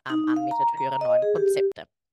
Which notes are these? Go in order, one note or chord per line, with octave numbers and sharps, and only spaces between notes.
D#4
F5
A#5
A#5
D#5
G#4
G4